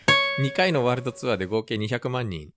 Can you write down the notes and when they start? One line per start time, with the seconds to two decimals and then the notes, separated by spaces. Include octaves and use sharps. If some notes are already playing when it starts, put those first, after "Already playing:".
0.08 C#5